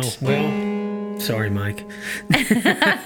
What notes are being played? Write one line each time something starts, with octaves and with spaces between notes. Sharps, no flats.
G3 G#3 B3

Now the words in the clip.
oh well. Sorry, Mike.